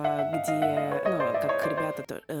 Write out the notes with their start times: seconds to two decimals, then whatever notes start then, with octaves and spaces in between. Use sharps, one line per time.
0.04 E5 F#5
0.19 E5 F#5
0.33 D#5 F5
0.48 D#5 F5
0.62 E5 F#5
0.77 D#5 F5
0.91 B4 C#5
1.05 C#5 D#5
1.20 C5 D5
1.34 D5 E5
1.48 C#5 D#5
1.63 C5 D5
1.77 C5 D5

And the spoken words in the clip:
где, ну, как ребята